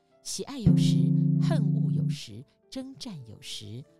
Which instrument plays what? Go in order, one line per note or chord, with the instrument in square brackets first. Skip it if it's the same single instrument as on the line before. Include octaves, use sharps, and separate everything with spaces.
[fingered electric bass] D3 F3 C4